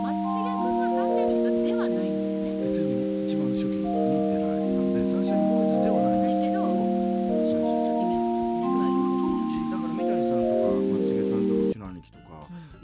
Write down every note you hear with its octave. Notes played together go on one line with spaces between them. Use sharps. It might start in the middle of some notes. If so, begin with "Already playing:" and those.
Already playing: G3 D#4 F5 A#5
G5 C6
A#3 F4 F5 A#5
F5 A#5
C5 F5
A#4 D#5
A#3 F4
G3 D#4
G3 D#4 G4 C5
G3 D#4
F5
G3 D#4 A#4 D#5
G3 C4 F4
G3 A#3 D#4 D#5 G5
A#4 D#5
C5 F5
G3 D#4 C5 F5
G3 A#3 F4
A#3 D#4 A#4 D#5
F5 A#5
A#3 F4 F5 A#5
G3 C4 F4 G5 C6
A#3 D#4
A#3 F4 C5 F5
C5
D#5
G4 C5
G3 C4 D#4 G4
A#4
G3 A#3 D#4 G4
A#4